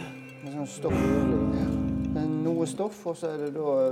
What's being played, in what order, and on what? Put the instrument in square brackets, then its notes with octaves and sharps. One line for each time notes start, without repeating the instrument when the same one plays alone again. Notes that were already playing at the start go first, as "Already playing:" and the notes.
[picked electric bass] C#2 F#2 [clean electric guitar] C3 D#3 F3